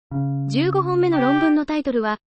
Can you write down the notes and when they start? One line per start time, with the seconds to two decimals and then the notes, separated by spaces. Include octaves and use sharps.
0.11 C#3
1.13 G4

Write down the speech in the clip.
15本目の論文のタイトルは、